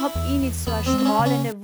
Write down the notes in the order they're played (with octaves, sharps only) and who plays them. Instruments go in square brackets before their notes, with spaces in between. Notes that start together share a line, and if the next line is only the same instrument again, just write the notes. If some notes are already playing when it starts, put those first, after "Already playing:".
Already playing: [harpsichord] E4
[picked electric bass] E2
E2
[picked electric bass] E2 [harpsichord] B3
[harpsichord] C4
[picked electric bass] G#3
[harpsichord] C4
C#4
[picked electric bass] C#3
[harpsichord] C#4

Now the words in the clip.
hab ich nicht so eine strahlende